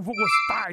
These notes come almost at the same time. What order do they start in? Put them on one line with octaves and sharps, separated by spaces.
D7 E6 D6 C7